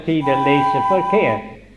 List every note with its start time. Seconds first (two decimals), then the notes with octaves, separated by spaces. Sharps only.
0.23 G5 B5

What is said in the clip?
tider lese forkert